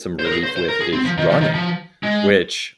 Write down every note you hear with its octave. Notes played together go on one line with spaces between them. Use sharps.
C5
A#4
G#4
C5
C5
A#4
G#4
C4
F3
D#3
F3
D#3
F3
G#3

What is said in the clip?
some relief with is running, which